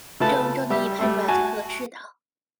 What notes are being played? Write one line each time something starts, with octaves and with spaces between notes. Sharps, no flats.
C#3 A3 F4 B4 A5
G3 G4 E5
G3 A3 A4
F#4 G#5 A5